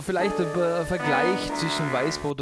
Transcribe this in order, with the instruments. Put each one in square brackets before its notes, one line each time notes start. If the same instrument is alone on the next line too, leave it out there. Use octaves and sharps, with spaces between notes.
[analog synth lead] D4 [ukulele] G#4 A4 D#5 [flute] D5
[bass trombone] B3 [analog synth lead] D4 [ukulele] A#4 D#5
[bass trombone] D2 [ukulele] A#4 [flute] E5